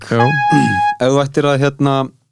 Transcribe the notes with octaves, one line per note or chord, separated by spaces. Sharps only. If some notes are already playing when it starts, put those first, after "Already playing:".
G#5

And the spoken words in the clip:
Já, Ef þú ættir að hérna